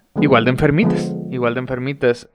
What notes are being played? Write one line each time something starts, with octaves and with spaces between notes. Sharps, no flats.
D3 F3 G#3 B3
D3 F3 G#3 B3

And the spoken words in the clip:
igual de enfermitas, igual de enfermitas.